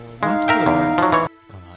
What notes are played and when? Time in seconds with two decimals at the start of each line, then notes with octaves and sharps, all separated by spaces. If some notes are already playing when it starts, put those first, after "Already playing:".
0.23 G#3 D#4 F5
0.48 A#4 E5 G5
0.66 E2
0.98 F3 F#3
1.12 E3 C#5